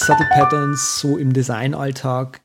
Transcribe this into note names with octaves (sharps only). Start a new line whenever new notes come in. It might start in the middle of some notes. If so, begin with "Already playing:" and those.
F#6
A5
A6
F#5
D6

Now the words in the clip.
Subtle Patterns so im Designalltag